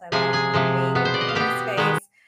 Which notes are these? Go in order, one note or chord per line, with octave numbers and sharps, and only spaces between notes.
C3 F3 G#3 G#4 G#5
G#4 G#5
C3 F3 G#3
B2 B3
C5
D5
D#5
F5
B2 B3 G4 G5
D#3 G#3 B3